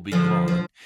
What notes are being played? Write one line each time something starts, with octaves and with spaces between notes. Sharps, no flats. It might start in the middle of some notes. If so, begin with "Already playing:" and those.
D3 F3
F3